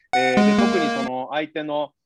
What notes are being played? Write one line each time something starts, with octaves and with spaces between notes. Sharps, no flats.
F#5
G#3
A#3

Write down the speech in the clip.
えー、で、特にその相手の、